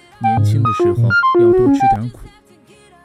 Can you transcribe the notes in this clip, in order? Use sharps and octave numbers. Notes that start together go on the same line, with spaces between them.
G5
G#2
A2
D#6
F4
A#2
F6
C6
F4
F#4
C#4
G5